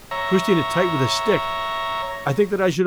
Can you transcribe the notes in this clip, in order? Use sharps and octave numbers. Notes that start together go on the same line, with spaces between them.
C#5 E5 A#5